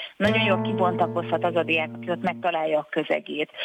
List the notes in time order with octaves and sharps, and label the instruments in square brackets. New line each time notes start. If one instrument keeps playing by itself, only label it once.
[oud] A#2 A3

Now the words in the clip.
nagyon jól kibontakozhat az a diák, aki ott megtalálja a közegét.